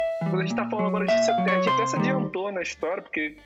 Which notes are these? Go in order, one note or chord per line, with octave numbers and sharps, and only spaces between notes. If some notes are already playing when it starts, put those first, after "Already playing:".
Already playing: E5
E3 G3
A#2
F#3
A#2 E5
F5
F#3
C#5
C3 C5
D#3 G3